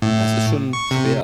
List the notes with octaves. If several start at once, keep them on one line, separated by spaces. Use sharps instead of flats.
A2
C#6
C3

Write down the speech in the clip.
Ja, es ist schon schwer.